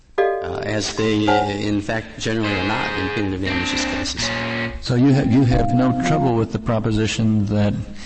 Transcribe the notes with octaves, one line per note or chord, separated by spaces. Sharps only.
F#4 G4 A4 D5 D#5 F5
C6
C5 C#5 F#5 G#5 A5
G#4 C5
C4 D4
A#2 C#4
A3 B3 C4 E4 G5
C3 D#4 F5
F3 B3 F4 F5
A3